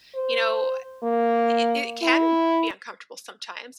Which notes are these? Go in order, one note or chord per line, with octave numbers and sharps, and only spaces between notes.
C5
A#3
E4